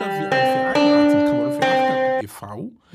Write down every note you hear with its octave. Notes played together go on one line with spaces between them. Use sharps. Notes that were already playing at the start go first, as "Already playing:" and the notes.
Already playing: G3
C4
D4
C4